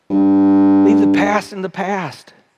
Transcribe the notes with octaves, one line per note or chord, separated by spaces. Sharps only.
G2